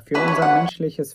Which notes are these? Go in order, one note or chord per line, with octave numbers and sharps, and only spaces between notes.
E3 C#4 E4 B4
C#5
F#5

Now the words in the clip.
für unser menschliches